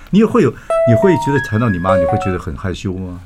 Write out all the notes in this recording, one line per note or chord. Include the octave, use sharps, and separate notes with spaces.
E5
A#5
G#6
C#5
F#5
E6